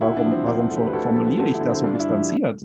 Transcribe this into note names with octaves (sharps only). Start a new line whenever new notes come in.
D2 E4
D4
F3
C4
D2 D4
D3
G4
B4
D2 A4
A4
G4
F3 A4
G4
D2 A4
E4
D3
C4
G2 D4
D4
E4
F3
G4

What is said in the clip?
Warum, warum formuliere ich das so distanziert?